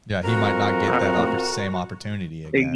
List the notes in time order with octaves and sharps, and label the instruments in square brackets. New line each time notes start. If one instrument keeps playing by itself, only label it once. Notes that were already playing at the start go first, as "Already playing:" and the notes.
[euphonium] F2 [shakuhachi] F#4 [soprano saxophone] A#4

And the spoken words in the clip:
Yeah, he might not get that Um, oppor- same opportunity again.